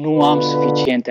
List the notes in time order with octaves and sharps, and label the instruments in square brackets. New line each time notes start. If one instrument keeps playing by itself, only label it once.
[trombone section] B2 B3 F4 B4 [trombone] D3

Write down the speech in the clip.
nu am suficiente,